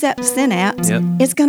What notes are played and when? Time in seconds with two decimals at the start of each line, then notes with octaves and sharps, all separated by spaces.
0.18 B3
0.78 F3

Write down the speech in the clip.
that synapse, Yep. it's going